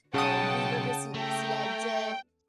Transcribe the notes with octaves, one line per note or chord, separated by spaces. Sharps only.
B1 C#3 F#5 G5 A5 D#6
A3 G5 A#5